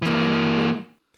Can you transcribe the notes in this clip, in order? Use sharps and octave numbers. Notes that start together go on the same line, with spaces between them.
E3 A#3